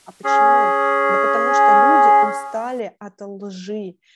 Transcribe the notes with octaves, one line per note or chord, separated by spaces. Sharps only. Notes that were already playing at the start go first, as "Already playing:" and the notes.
C#4 G#4